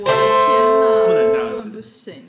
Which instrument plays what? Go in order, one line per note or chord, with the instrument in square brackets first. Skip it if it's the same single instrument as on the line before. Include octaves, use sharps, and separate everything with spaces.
[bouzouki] A3 C5